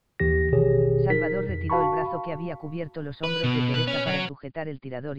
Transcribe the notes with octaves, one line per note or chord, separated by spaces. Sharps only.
D#2 E3 G4 A#6
A1 B2 D#3 G4 G#4 C#5
D#4 A#4 B6
F2
F#4 F5 A5 B5 C#6
B4
B2
B4
C#4
F#3